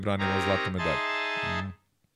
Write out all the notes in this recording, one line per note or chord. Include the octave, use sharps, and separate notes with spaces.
C4 D#4 G4 A#4 C#5 A#5
D#4 G#4 E5 A5 C6 A6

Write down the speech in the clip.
branimo zlatnu medalju. Mm.